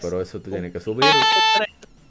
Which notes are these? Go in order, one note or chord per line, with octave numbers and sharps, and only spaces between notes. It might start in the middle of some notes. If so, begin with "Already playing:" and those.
C#4
A4
A4
A4